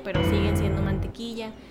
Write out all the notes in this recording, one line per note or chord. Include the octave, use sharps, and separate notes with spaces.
G1 F2 A2 D3 E3 B4 F#7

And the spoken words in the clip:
pero siguen siendo mantequilla.